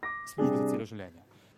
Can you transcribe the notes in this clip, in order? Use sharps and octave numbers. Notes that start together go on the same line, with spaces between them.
D6 A#6
C3 G3 D4 G#4